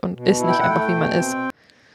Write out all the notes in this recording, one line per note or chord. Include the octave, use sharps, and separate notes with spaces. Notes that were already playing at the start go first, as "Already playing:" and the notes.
B2
E4
G5
F#5
A3 G5
B2
C4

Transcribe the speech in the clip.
und ist nicht einfach, wie man ist.